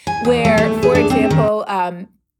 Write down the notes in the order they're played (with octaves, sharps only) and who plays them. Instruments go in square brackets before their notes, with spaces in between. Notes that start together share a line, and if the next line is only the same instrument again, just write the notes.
[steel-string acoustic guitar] G#5
E2
A3
A3
G#4
D4
C4
D#3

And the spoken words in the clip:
where, for example, um,